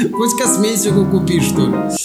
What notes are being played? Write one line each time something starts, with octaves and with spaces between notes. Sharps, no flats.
G4 B5
C4 E4 D#5 G5
E2 D3 G3 F#4
G#4 A#5
F#3 G#3 A3 C4 D#4 G4
F#4 A#4 C5 D#5 F5